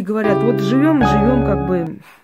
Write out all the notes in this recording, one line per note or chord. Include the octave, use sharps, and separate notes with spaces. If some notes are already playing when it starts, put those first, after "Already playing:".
C#3 E4 G4
C#2 C#3 D4 F#5 G#5 D#6 G#6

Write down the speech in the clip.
говорят, вот живем живем, как бы